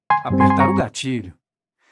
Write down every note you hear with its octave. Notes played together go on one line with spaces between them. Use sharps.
G#5 C6
G2 G3 C4
G#5 C6
G#5 C6
A#5 C#6